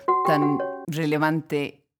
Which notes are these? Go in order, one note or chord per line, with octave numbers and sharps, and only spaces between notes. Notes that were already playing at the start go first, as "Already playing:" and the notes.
Already playing: C#5
F#4 F#5
G4 G5
C#4 F#4 F#5
C#5